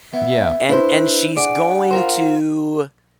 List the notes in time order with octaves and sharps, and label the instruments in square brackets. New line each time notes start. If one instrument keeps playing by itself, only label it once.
[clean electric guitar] B3 [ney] E5
[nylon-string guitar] D4 C5 [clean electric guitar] E4 [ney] B4
[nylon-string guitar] G#4 [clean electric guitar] D5 [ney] F#5
[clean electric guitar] F4 A#4 C5